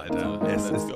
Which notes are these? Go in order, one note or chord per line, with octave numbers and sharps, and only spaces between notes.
C#3 A#3 D#4
G#2
D#3 G#3 D#4
G#2
D#3 G#3 D#4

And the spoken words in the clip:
Alter, So, ja, es ist go.